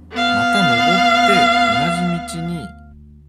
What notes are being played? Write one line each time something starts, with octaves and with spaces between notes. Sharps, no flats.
B3 F5